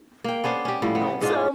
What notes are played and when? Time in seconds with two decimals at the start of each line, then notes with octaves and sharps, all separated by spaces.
0.24 A#3 G5
0.44 B3 C#4 D4 C5
0.65 C#4 G4
0.82 A2 F3 G3
0.95 B3
1.21 G#2 G#3 D4 F4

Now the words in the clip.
از